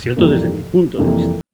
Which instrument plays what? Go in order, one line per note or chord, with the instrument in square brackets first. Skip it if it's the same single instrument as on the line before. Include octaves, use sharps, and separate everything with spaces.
[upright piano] F2 C3 E3 G3 A#3
F2 C3 E3 G3 A#3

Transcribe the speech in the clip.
cierto desde mi punto de vista.